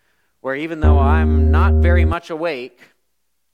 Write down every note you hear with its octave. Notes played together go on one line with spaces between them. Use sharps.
D#2